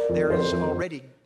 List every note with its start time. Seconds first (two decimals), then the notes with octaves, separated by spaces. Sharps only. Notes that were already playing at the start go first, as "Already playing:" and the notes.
Already playing: A#4 D5
0.09 F2
0.30 F2 C5
0.52 F2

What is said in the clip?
There is already